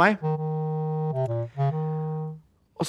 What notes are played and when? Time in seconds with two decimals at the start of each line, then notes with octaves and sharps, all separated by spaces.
0.23 D#3
0.37 D#3
1.13 C3
1.27 A#2
1.57 C#3
1.71 D#3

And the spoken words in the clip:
meg. Og